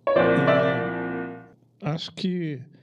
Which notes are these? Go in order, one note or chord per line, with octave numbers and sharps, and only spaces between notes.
C#5
C2 A#2 F3 C5 D5
D5 E5